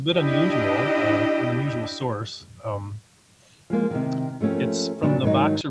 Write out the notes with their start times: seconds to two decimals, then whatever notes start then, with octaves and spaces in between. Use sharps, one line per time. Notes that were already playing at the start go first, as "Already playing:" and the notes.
0.13 D4 E4 G4 D#5
3.70 F3 G#3 A#3 F4
3.91 C3 D#3
4.41 F3 A3 A#3 C#4 G4
5.03 A#2 F3 F#3 B3 D4 F#4
5.22 G#2 D#3 E3 F#3 D#4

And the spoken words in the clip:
bit unusual, uh, an unusual source. Um, it's from the boxer